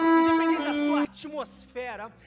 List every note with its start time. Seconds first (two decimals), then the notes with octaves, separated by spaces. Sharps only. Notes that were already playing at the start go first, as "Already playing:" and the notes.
Already playing: E4
0.56 D4